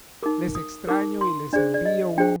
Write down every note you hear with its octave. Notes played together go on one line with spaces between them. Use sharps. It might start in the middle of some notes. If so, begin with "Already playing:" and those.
D#4 A#4 D6
D#6
D#4 A#4 D6
C6
D4 G#4 C5 D5
D5
D#5
D4 G#4 C5 G5